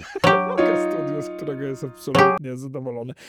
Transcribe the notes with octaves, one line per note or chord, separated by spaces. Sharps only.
F#3 G4
D#4 F4 C#5
F#3 G4 G#4